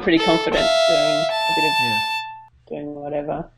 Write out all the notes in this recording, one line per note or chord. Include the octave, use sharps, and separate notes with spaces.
A4
E5 F5
A5